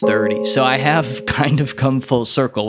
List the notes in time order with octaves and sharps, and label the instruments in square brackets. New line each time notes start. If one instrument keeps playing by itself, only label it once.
[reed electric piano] A3 G#4 C5 C#5